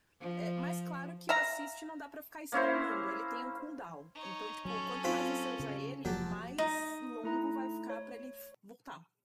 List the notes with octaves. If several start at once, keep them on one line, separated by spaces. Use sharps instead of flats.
F3
E5 F5 A#5
A#3 C#4 E4 C5
D#4 C#5
F#3 C#4 A4
C4 F4 B5
C#3
F1 F3 F#3 A#3 G4 A5
D#4 D#6
A3 E4 A#5
C#5